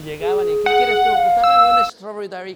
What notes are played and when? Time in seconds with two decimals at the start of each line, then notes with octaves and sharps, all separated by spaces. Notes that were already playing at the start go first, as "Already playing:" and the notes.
0.21 G#4
0.66 F#5
1.14 F5
1.44 E6